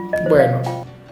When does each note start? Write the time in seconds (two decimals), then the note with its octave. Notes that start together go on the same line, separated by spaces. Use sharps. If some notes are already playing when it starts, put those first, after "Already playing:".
Already playing: F4
0.13 D#5
0.26 C5
0.39 F5
0.66 F4 G5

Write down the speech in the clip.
Bueno,